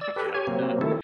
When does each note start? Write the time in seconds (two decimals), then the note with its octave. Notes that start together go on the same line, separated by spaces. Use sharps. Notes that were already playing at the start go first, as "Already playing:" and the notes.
0.01 D5 E6
0.16 G4 A4 B4
0.34 G4 C#5 G#5
0.47 C3 F#3 A#3 C4
0.81 D#3 A3 E4 A4